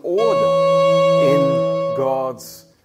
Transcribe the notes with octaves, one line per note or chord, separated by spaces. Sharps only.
E3 C#5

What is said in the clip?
order in God's,